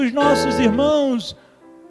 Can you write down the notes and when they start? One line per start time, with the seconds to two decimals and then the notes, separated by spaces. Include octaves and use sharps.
0.21 E2 E3 A4 C#5 G6